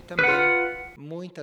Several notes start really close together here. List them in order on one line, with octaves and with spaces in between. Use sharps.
B4 F#5 F4